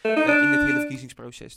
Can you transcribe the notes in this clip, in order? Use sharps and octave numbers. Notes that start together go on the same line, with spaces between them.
A3
D#4
D4